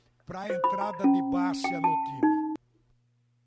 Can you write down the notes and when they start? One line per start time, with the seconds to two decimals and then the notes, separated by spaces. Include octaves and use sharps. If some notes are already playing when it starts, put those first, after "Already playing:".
0.50 C5
0.64 B5
0.81 A#5
1.04 C#4
1.64 G5
1.84 A5
2.23 D#4